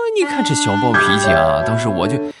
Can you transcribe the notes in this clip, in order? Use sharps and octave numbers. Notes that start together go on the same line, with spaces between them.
D4
G3 D6 G6 G#6
C#5 E5
B2
D3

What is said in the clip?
你看这小暴脾气啊！当时我就